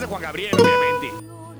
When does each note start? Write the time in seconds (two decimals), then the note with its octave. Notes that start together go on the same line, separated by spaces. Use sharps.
0.53 C#5
0.58 A#4
0.64 B4